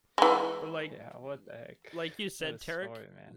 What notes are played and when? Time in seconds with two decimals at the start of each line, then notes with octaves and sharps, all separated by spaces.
0.18 E3 G#3